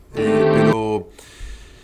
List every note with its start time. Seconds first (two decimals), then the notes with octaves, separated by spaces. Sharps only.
0.16 D3 D#3 A3 C4 G4